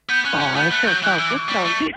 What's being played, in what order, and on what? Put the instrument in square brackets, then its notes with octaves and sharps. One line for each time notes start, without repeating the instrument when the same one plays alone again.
[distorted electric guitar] B3 [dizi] G6
[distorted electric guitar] C#4 [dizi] F#6
[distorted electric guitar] C#4
[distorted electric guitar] B3 [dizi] G6
[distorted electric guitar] A3 [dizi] F#6
[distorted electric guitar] F#3 [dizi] G6
[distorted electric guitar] E3 [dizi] F#6
[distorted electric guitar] E3 [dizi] E6
[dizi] D6
C#6
[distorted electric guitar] G3
A3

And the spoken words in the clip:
Oh, es jau sāku uztraukties.